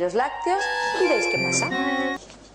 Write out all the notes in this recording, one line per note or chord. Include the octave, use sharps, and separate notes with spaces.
A#5
B4 G#5 A5 G#6
F4 D7
C3 F3
C4 C#4 F#4 A#6